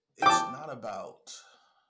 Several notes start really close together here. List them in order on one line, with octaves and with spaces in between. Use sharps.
G5 D6 A5